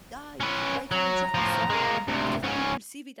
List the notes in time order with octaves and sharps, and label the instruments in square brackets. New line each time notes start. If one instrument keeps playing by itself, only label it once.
[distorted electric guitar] C#4 B4
[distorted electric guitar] F#3 [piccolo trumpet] A#5
[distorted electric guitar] A2 F3
G#3 A#3
D2 C3
G#2 C#4